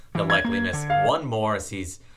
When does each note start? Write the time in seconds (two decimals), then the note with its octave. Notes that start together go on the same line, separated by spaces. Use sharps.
0.15 E3
0.30 G#6
0.44 A#3
0.73 D3
0.90 F5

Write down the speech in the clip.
He'll likely miss one more as he's